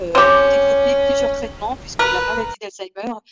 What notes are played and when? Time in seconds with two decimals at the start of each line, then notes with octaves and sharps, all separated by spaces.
0.15 C4 C#4 G4
1.99 A#4 B4